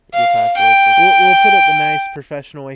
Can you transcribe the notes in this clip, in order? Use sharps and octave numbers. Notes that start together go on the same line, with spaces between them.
F5
G5